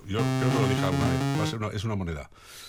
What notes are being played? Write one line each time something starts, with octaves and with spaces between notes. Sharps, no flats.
C3
C#3
C3
C#3
C#3
A#2
C3
C#3
D#3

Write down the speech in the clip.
Yo creo que lo dije alguna vez, va a ser una, es una moneda.